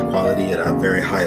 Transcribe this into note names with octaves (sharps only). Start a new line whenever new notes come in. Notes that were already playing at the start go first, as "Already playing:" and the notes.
Already playing: E2 C#3 F#3 A#3 D5
E5
D#5
E2 C#3 F#3 A#3